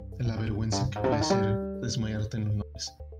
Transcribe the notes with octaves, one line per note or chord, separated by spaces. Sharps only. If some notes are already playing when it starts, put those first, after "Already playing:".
Already playing: G2
G#2
G2
G2
F2
G2
G2
G#2
C3
D3
D#3
G3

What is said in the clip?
la vergüenza que puede ser desmayarte en los nombres.